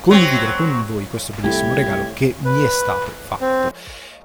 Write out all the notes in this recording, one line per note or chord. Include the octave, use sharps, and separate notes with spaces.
F#3 C4
C2 A3 E4 G4 G#6
B4
C4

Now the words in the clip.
condividere con voi questo bellissimo regalo che mi è stato fatto.